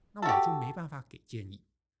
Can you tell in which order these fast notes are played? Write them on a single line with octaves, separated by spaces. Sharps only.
A4 F#4 G4